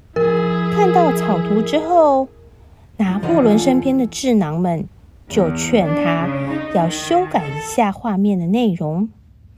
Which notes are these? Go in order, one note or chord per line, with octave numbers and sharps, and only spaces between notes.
F3 E4 G#4 A#4
G2 F3
F#1 D3 E3 F3 D#4 D5 F#5
A4 G#5
E2
D4
C#3
D#4
D#3
A4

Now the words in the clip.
看到草图之后，拿破仑身边的智囊们就劝他要修改一下画面的内容，